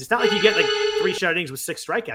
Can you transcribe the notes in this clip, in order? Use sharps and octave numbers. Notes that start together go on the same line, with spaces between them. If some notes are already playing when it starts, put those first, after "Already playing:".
G#4 A4 F#6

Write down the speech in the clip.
It's not like you get like three shut innings with six strikeouts.